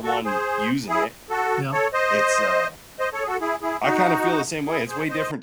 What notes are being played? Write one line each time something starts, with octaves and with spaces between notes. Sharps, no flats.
F#4 A4
G#4 C5
E4 G#4
F#4 A4
A4 C#5
C5 D#5
C5 D#5
A4 C#5
G#4
F#4 A4
E4 G#4
E4 G#4
D#4 F#4
E4 G#4
G#4 C5
C5 D#5